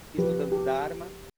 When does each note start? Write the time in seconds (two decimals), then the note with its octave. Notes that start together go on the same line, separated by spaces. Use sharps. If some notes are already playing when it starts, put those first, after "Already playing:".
0.18 F3 G4 B4
0.52 G4